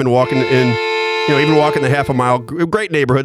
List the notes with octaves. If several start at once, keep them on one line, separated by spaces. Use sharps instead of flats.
F4 A4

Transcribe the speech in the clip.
and walking in, you know, even walking the half a mile. Great neighborhood.